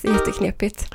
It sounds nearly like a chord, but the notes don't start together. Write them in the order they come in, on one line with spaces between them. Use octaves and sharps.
G4 D#4 A#4